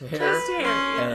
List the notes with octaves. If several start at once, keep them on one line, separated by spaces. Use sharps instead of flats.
B4
C#4 C6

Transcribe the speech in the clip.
hair, Chest hair, yeah,